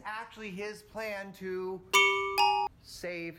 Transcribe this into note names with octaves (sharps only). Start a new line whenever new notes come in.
G4 B5 D6 C#7 D7 G7
G#5 A#5